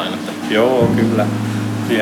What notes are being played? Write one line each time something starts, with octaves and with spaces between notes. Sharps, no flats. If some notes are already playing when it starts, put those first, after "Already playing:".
A2 F#3 G#3 B3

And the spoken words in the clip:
aina. Joo, kyllä. Niin